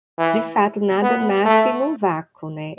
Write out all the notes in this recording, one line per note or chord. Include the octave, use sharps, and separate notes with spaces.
E3
B3
A3